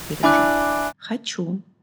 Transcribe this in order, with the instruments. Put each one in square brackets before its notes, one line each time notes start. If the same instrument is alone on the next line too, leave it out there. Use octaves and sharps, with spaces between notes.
[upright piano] D4 E4 [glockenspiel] G#5 B5 D6 F#6